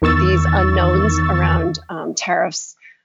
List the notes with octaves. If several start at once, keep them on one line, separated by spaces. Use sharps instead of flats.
E2 D#3 C#6 E6 A6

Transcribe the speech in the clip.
these unknowns around um, tariffs